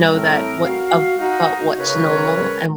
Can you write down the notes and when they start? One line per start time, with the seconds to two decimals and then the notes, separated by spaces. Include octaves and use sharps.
0.12 A2 C4 A#4
0.64 F#4 F5
1.19 D#4 F#4
1.78 C#3 A#4 B4 C#5